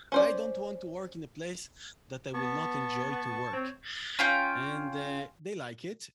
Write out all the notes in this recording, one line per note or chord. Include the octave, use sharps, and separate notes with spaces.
C#4 C5 D5
B3 A5 C#6
C4 C#5
C#4 F4 G5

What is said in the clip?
I don't want to work in a place that I will not enjoy to work. And uh, they like it.